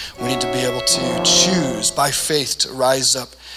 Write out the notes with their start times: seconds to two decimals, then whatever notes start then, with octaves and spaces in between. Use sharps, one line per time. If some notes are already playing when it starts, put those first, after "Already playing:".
0.18 C#4 D#4 F#4 C#5 E5
0.91 D#2 C3 F3